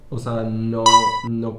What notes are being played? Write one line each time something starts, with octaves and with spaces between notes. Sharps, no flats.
B5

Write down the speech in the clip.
o sea, no, no